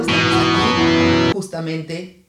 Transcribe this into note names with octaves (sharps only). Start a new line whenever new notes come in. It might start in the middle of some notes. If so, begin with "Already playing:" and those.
Already playing: E3 B3 F#4
G#2 B2
E3 B3 F#4
F#2
E3 B3 E4
F#2